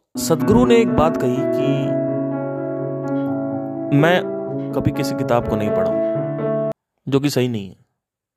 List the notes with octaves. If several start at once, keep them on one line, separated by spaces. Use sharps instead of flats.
B2
B2
B2
A3
B2
E4
C#3
E4
C#3
C#4
E4
C#3
C#4
A2
A2
E4
G3
E4
C#3
A3
C#4
C#3
A3
A3
E4
D3
A3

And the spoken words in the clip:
सदगुरु ने एक बात कही कि मैं कभी किसी किताब को नहीं पढ़ा हूँ, जो कि सही नहीं है।